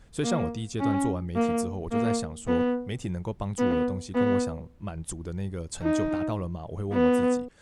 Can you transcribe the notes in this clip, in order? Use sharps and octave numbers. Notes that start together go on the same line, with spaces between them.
A#3
C#4
A#3
A#3
B3
B3
B3
D#4
B3